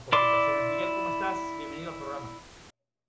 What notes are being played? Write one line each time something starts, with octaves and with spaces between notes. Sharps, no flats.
E4 D5 C6 D6